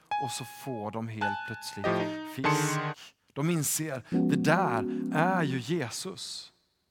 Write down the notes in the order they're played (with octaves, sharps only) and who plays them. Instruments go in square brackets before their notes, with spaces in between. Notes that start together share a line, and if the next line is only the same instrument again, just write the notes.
[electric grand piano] G#5
G#5 A5 F#6
A2 F3 G4 D#5
D#4
D3 D#3 G#4 A5 C6 C#7
[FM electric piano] F3 G#3 B3 C#4 F#4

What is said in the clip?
och så får de helt plötsligt fisk. De inser, det där är ju Jesus.